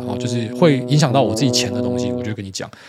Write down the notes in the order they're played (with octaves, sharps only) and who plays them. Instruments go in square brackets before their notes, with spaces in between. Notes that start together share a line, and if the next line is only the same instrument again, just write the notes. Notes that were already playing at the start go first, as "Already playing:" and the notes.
Already playing: [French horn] B2
B2
A2
B2
B2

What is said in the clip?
哈，就是会影响到我自己钱的东西，我就跟你讲。